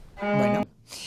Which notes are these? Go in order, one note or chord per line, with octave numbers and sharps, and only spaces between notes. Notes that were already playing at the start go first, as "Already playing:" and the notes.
G#3